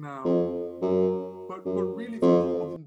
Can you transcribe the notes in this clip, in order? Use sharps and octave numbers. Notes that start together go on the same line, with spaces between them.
F2
F#2
F#2
F2